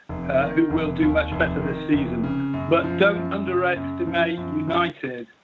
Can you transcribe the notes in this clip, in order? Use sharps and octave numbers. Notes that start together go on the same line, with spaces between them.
F1
D#3
F1
D#2
F1
D#3
F1
C#3
F#2
F3
F#2
C#3
F#2
F3
F#2
F3